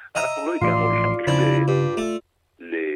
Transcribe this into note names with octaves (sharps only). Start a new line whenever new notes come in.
D#5 E5 A#5
A2 E3 F3 F4 D5 C6
F2 C#3 D4 E4
G2 G4
A3